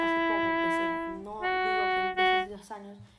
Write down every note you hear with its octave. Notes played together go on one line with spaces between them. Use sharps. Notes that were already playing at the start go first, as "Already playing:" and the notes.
Already playing: E4
F#4
F#4